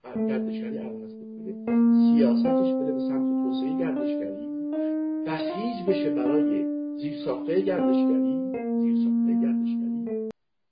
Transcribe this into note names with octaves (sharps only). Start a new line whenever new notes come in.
A3
A#3
C4
D4
D#4
D#4
F4
D4
D4
C4
A#3
A3